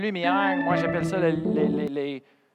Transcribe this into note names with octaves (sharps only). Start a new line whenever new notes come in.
C#4 A5
E3 D5 E5
E3
F#3 A3